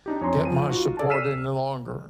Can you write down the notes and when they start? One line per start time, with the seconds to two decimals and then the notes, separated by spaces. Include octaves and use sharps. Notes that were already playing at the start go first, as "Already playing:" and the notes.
0.06 D4 D#4 G4
0.21 F2 C#5 G#5 A#5 C6
0.45 F3 D#7
0.68 D#4 F4 F#4
0.97 G#4 A4 D5 G#5 A5
1.10 E6 F6 B6 C7 D#7 E7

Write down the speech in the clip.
get my support any longer.